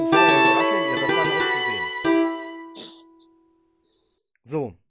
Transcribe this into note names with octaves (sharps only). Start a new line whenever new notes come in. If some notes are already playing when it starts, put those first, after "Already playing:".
Already playing: E4
G4 B4 A5
A4 C#5
A4 C#5
B5
A4
G4 B4
G4 B4
F#4 A4
E4 G4